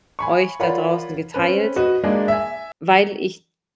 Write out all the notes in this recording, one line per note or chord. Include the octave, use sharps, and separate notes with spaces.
G#5 B5 C#6
F4 A#4 C#5 D5 F#5 B5
C4 C#4 B4
F#4 B4 D#5
G#3 A#3 D4 D5 D#5
E5 G#5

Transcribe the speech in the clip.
euch da draußen geteilt, weil ich